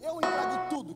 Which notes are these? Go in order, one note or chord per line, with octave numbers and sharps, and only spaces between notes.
F#4